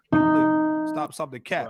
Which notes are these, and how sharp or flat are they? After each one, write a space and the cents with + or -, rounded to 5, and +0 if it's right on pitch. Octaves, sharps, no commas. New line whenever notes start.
D#4 -5